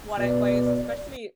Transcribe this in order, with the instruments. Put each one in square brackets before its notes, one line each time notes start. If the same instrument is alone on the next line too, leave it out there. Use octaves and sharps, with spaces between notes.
[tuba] B2 [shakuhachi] D5